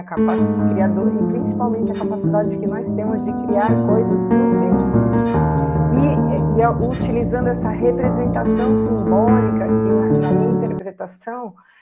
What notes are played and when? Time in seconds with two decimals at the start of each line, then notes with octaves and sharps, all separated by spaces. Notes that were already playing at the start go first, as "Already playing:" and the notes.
0.17 A3
0.38 G#2
0.59 G#2
0.79 G#2
1.00 A3
1.21 F3
1.41 G#2
1.62 A3
1.82 G3
2.03 G3
2.24 E3
2.44 G3
2.66 G3
2.86 G#2
3.07 B3
3.28 B3
3.48 A#3
3.68 A#2
3.89 F#3
4.10 F#3
4.31 A#3
4.52 F#3
4.72 C2
4.94 A#2
5.13 A#3
5.34 D#2
5.55 C#3
5.75 D#2
5.96 D#2
6.17 A#3
6.38 D#2
6.58 C#3
6.79 A#1
7.00 A#1
7.21 A#1
7.41 A#1
7.62 A#1
7.82 F3
8.03 A#1
8.24 A#1
8.45 A3
8.66 A2
8.86 A2
9.07 A2
9.28 A2
9.48 A2
9.69 A2
9.90 A3
10.10 D3
10.31 F#3
10.51 F#3